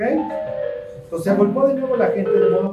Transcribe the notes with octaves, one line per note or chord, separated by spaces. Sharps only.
G#5
G5 A5
C#5 D#5
C5 D5
D5
B4 C#5
F3 A3 C4
C5
C#5
A#4 C5
G#4 A#4
A#4
G4 A4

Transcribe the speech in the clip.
Entonces se agolpó de nuevo la gente de modo